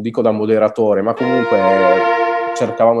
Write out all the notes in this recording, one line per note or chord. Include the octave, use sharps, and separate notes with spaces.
F4 A#4